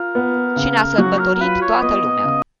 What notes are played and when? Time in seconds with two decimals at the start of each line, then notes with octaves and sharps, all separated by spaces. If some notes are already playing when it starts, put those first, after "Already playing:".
Already playing: F4 A#4
0.15 B3
0.56 C#3
0.98 F#3 F#4
1.19 A#4
1.34 A#4
1.40 F4 B4
1.61 C#5
1.82 B3 D#5
2.24 C#3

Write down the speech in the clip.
Și ne-a sărbătorit toată lumea.